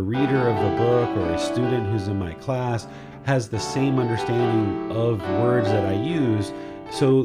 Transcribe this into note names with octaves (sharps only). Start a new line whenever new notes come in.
C#2 C#3 E3 A3 G4 B4
F#4 A4
E4 G4
E4 G4
F#4
A2 G3 C#4 E4
B3 D4
C#4 E4
G4 B4
A2 G3
D2 C#3 G3
D2 C#3 G3 F#4 A4
E4 G4
F#4 A4
A4
G4 B4
F#4
A2 F#3 A3 E4 G4
E4
A2 F#3 A3 D4 F#4
F#4
E4 G4
G2 D3 G3
A4
D3 E4 G4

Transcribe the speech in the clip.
reader of the book or a student who's in my class has the same understanding of words that I use. So,